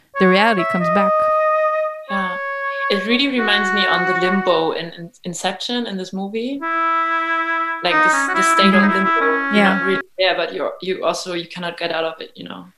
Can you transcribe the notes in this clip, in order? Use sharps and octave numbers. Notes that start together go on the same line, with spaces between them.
C#5
C#5
E5
D#5
C#5
F#4
E4
D#4
C#4
F#4
E4
E4
G#4
D#4
E4
E4
C#4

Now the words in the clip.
the reality comes back. yeah it really reminds me on the limbo in, in inception in this movie like this the state of limbo you're Mm-hmm. Yeah. not really there but you're you also you cannot get out of it you know